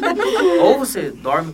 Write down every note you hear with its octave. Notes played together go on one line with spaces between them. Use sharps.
G#4
G4
A4
D4
C5